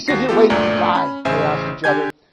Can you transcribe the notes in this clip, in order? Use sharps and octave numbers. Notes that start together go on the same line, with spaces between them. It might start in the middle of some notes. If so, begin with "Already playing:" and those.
D#2 F#4 A#6 C7
B3 F4 G4 A4
G1 D2 A#2 A3 D5 A#5
C#4 B5
A1 C#3 C5 E5 G#5
D3 G4 G#5 G6 G#6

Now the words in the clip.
sit here waiting to die? They asked each other.